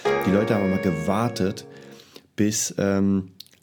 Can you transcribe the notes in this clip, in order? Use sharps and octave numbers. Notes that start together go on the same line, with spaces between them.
C#2 A#3 G#4 C#5